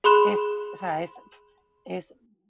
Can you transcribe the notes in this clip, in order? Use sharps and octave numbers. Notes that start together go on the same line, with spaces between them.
G#4 B5 C6 F#6 E7